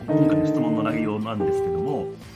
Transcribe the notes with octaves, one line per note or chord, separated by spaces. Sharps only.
D3 D#3 D#4
G4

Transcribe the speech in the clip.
今回の質問の内容なんですけども、